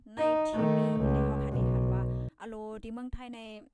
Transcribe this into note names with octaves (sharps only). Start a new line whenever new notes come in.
D#4
D#3 A3
C#2
B1